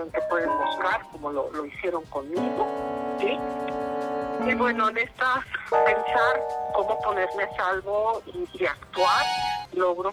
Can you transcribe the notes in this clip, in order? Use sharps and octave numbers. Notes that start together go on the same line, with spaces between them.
D#5 C#6
D5 C#6
D4 E4 G#4 C#5 B5
C#5 G5 G#5 A#5 C#6
F#4 G5
D3 B3 C#4 C#5 E5
A#3 A4 D7
A#4 D5 D#5 F#5 G#5 A5
F#5 G#5 A#5